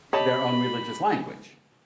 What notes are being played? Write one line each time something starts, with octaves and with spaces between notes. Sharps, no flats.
G4 C#5 D#5 A5 B5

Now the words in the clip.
their own religious language.